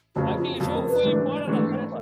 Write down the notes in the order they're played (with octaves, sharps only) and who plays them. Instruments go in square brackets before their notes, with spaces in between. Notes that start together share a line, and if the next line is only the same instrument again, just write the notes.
[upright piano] F1 F2 C#3 [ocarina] F#4
[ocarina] F4
[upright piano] F1 F2 C#3 [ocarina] F#4
[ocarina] A#4
B4
[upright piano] G#2 E3 A3 D4
G#2 E3 A3 D4